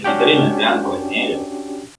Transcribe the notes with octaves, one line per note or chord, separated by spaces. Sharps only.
C#4 D4 F#4 G4 G5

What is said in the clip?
criterio no es blanco, es negro